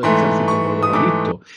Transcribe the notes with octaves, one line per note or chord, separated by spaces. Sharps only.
G#2 E3 A3 C6
C#6
D#6
G#2 E3 A3 D6